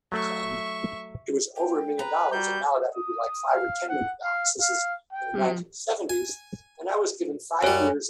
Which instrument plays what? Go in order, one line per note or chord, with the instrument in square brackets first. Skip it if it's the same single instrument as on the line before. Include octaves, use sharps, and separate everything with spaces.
[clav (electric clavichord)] F#3 A3 [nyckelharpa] E5 C#6
[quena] G5
[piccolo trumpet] B4 [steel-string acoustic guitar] A#5
[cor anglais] G3 [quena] F#4 [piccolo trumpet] G6
[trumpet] D#6
F5
F#5
F5
F5
G5
[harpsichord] G#5
[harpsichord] F#2 G3 [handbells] C#5 G#5